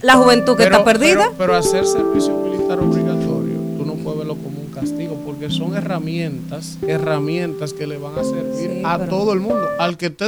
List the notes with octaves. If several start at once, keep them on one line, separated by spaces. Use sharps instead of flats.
E3 C4 D5
A4
G4
G4
E4
D4
G4
E3 A3 C4 E4
D4
E3 G3 C4
G4
D3 A3 C4 C5
D5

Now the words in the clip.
la juventud que Pero- está perdida. Pero, pero hacer servicio militar obligatorio, tú no puedes verlo como un castigo, porque son herramientas, herramientas que le van a servir Sí, a todo el mundo, al que esté